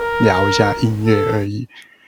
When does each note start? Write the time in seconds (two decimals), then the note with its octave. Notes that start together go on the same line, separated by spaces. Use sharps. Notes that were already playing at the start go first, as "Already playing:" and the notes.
Already playing: A#4
1.04 A4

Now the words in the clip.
聊一下音乐而已。